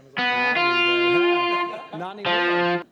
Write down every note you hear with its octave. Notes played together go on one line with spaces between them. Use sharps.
B3
F4
F3